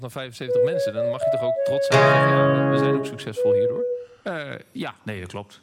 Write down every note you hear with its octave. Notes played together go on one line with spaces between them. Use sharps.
B4
C#5
D5
E5
C#5
C#3 E3 G#3 C#4
B4